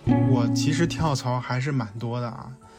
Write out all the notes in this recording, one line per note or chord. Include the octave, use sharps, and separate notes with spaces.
A#2 B3 C#4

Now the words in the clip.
我其实跳槽还是蛮多的啊，